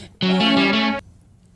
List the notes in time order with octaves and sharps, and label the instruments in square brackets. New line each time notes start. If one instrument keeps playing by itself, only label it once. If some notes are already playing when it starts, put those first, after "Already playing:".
[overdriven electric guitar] F#3 [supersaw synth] C#4
[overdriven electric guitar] A3
G3
A3